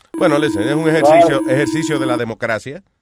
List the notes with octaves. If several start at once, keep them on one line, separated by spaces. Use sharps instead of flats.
D#4 E4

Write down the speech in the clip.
Bueno, listen, es un ejercicio, ejercicio de la democracia.